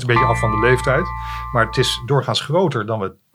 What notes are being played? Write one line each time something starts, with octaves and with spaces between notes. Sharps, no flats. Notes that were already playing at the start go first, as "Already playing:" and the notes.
A#1 A5 C6 D6 B6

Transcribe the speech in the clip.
een beetje af van de leeftijd. Maar het is doorgaans groter dan we